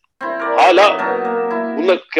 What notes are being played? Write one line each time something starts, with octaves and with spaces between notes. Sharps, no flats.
C4 E4
A#4 D5
C#3 F#3 D#4 E5
B2 F#3 A#4 A5
A#3
E4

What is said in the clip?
hala bununla